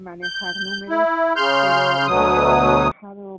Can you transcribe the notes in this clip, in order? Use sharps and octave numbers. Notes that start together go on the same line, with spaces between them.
G6
E4
C#3 C6 F6 G6
D2 B2 F#3 D#6